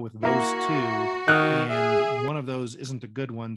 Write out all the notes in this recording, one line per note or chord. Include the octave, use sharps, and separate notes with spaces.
A#3 E4 F#4
D#3 D#6 F6 F#6
G#4 E5